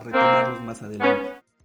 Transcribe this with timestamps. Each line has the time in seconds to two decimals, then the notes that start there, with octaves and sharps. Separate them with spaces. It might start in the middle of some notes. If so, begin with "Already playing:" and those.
0.13 A#3 C4
1.01 B3 C#4